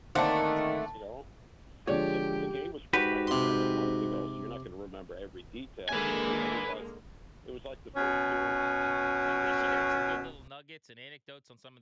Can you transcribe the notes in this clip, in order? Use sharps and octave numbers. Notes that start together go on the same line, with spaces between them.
D3 D#3 A3 A#3 C4 D4 F#5
D3 F3 G#3 G4 C#5 D5
G#2 F#4 G4 B4
C3 C6
D3 G#3 A#3 B4 G#5
B2 C#4